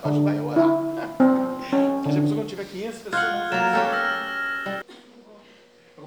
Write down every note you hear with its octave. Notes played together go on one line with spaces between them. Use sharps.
D3
E4
C4
C#4
D3
F4 F#5 F6 F#6 G#6
F#3 A#3 A6 E7
C#4 G4 A4
E6 F6 A#6
G3